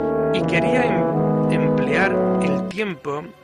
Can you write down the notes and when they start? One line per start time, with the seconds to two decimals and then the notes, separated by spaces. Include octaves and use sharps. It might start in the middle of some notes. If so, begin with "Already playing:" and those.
Already playing: D#2 D#3 A3 C#4
0.36 D#2 C#3 E3 B3
1.10 D#3 G#3 B3
1.84 B1 A2 F#3 B3